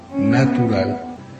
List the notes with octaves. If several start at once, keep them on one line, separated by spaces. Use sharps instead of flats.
C#4
B3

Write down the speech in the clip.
natural